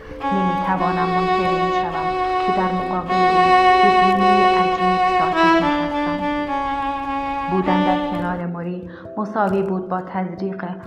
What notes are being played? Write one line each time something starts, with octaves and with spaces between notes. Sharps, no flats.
C#4
F#4
F#4
F#4
F#4
F#4
E4
D4
D4
D4
C#4
C#4
D4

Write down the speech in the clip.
نمی‌توانم منکر این شوم که در مقابل او به گونه عجیب ساکت نشستم. بودن در کنار مری مساوی بود با تزریق